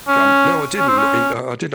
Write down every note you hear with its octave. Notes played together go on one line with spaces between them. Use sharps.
C#4
C#4
C4
C#4